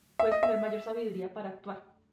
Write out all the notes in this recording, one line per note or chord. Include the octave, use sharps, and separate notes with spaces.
E5
D#5
E5